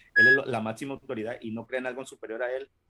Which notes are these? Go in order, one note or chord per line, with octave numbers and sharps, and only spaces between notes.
G#6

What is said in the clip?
él es la máxima autoridad y no cree en algo superior a él,